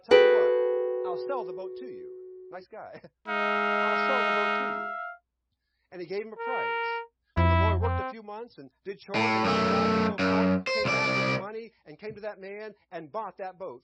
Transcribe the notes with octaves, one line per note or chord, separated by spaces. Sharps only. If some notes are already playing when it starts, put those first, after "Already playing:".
F#4 G#4 A4 B4 C5 G5
G#3 D#4 E5 F5
A#4
F2 E4
C4
A2
F#2 A3
F#2
C5
C2 D5